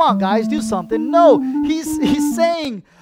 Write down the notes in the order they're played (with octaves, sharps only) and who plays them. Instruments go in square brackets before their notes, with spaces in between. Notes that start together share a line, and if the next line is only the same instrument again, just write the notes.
[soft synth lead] G3
A3
D#4
D4
D4
C4
D4
D#4
D4
D4
A#3